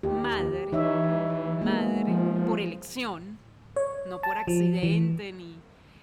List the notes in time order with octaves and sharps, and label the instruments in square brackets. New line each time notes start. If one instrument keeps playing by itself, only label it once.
[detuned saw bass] D#2 [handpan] G4
[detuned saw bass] E3 [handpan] D#4 C#5 E5
[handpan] G#3 A#3 B3
[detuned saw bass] F3
[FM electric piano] C#5
A5
F3
E3